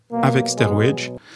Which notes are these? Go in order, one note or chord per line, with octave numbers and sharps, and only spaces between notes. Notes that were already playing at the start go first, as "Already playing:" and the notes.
B2 F#3 A#3
G#3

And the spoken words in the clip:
avec Stairwage